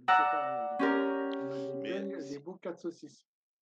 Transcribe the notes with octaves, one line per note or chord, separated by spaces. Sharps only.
D5 F#5 A#5 E6
C#4 G4 A#4